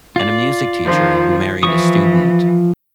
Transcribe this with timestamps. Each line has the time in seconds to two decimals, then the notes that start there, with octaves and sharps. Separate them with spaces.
0.16 F4 D5
0.85 D#3 F3
1.63 E3 F3 C#6 D#6